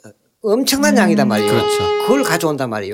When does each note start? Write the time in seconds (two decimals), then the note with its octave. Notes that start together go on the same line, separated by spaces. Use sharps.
0.76 G#3
1.35 G#4